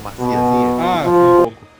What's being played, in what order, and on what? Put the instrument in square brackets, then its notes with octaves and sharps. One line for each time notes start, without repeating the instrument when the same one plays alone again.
[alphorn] B2
F3